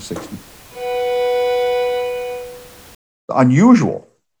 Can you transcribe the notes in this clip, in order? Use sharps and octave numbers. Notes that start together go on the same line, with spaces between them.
B4 F#5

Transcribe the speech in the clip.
60. Unusual.